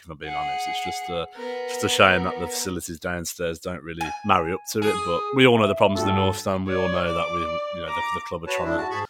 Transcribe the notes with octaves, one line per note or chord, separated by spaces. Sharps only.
G#4 F#5
B3 A#4
G#5
G#4
E5
G2 F#4 A4 G5
C#5 D5
D5 D6
D5
A#5 D6
F#4 B4 C#5 A5
F2 G#3 D4 E4
F#4 A5
G#2 G#4 A5 B5 C#6